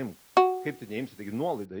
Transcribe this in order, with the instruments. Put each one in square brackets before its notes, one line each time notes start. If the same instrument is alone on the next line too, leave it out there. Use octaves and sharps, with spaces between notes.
[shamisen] F#4